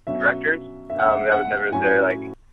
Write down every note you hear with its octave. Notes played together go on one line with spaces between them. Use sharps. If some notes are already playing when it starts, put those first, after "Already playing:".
B2 F#3 C#4 E5
E5
F#5
E5
F#5
A2 F#3 C#4 G#5